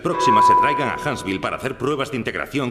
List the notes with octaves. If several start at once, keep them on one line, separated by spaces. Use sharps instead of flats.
E4 F#4 B4 C5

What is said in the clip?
próximas se traigan a Huntsville para hacer pruebas de integración